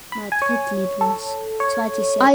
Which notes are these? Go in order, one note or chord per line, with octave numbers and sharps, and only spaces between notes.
B5
G#5
C#5
A4
C#5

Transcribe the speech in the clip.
Nein, Drittlieblings. Zweites Ah Jahr.